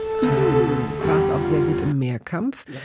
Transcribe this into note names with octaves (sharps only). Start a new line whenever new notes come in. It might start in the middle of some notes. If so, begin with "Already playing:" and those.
Already playing: A4
D2 D3 A3
F1 E2 D3 G3 G4
F4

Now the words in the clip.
Ähm, warst auch sehr gut im Mehrkampf.